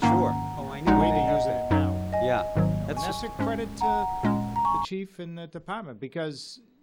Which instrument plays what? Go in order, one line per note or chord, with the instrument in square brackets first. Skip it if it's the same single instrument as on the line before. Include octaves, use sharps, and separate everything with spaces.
[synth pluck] G#2 D#3 A#3 C#4 [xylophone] F#5 A#5
[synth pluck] A#1 A#2 G#3 D#4 [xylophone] F#5 A#5
[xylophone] D#5 G#5
F#5
D#5
[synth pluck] F#2 F#3 D#4
[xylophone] D#5 G#5
[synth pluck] G#1 G#2 D#3 F#3
[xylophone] G#5 C#6
[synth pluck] G#2 G#3 C#4
[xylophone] F#5 A#5
[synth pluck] A#2 G#3 C#4
[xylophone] A#5
G#5 C#6